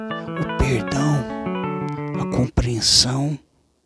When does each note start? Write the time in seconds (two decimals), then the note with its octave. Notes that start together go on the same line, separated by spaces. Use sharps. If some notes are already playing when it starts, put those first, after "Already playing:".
Already playing: A3
0.10 E3 D5
0.28 E3
0.37 C#5
0.45 A3 B4
0.62 F#3 A4
0.79 C#4
0.88 C#5
0.96 A3
1.01 D5
1.13 A3
1.30 C#4
1.46 F#3
1.55 B4
1.64 D3 A4
1.81 D3
1.98 D3
2.14 F#3
2.32 D3